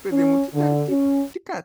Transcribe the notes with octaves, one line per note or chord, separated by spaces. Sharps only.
C#4
D3
C#4